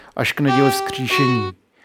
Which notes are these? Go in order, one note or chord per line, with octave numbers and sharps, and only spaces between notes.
G4
F#4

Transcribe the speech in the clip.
až k neděli vzkříšení.